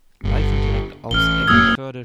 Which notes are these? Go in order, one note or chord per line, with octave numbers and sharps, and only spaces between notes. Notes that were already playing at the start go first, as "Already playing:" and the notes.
G1
A1 F6 G7
F1 F#2 A#3 D#6 E6 G#6